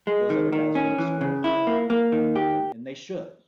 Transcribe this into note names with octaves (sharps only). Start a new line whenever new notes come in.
G#3
D#3
D#3
C#4
E3
C#3
E4
A#3
A#3
D#3
G4